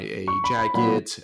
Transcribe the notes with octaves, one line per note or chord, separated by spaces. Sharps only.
C#6
B5
B5
A#2 F#3 B3 B5